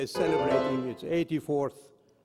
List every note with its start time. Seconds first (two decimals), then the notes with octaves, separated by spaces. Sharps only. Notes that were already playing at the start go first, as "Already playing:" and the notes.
0.15 F3 G#4 B4
0.26 F4 A4
0.38 C3 D5 F5
0.50 C5 E5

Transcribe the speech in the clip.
is celebrating its 84th